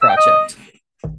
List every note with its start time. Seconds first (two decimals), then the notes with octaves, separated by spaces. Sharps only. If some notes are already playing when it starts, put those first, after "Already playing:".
0.02 E6
0.09 G5
0.17 D#5